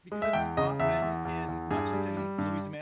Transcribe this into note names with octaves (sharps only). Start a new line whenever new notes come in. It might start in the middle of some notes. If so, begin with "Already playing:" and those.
G#3
E5
E2 G5
C#3 D#5
E2 E5
E2
E2
E2
G2 G#4
G3
G3
G2